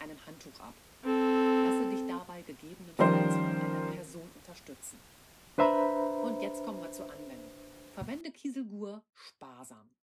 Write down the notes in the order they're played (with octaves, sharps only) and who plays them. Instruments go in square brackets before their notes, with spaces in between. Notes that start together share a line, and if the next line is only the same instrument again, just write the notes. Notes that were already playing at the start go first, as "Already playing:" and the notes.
[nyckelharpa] C4 A4
[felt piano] D#3 F3 G3 C#4 A#4 C5
[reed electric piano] D4 B4 C5 E5 A#5 B5